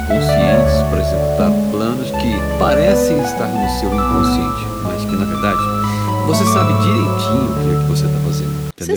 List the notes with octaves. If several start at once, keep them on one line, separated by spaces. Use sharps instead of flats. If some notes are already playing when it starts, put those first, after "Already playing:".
Already playing: D2 F#5
E5
D3
D5
A3
C#5
D2
D2
D3
G#3
C#3
E3
C#2 A5
D5
G#3
D5
C#3
D5
B3 B4
A2
G#5
F#5
F#3
A5
B1 B5
B3
D6
E6
A2
E6
G#1 D6
G#2
G#3
G#1 E6
G#1 D6
G#2 E6
G#2 B5
F#3 B5
A3 C#6
D6
G#2 E6
G#2
E6
F#3
D2
D3